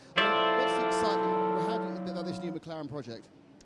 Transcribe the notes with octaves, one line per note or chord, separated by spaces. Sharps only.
F#3 E4 F4 A4 C5 D5 E5